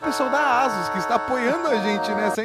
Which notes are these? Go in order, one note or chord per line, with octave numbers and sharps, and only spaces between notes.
D#4 A4 C#5 F#5
F#3 A#3 D#4